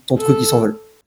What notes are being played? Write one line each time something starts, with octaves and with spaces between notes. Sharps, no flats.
A4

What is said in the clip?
ton truc, ils s'envole.